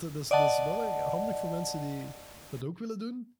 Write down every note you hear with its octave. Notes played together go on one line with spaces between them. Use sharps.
D5 D#5 F#5 A5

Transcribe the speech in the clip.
Want dat is, dat is wel handig voor mensen die dat ook willen doen.